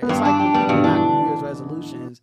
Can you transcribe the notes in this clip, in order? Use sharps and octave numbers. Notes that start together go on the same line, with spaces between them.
B3
G2 D4
D4
G4
G3 B3
G2 B2
D3
E3 D4